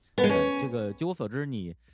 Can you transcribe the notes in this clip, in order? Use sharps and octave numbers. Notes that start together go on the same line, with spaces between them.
B3
G#3
C#4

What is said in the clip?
呃，这个据我所知，你